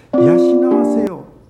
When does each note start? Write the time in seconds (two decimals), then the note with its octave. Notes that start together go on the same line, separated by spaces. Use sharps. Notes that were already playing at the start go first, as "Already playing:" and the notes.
0.13 C4 F4 D5
0.71 A#3 D4 G4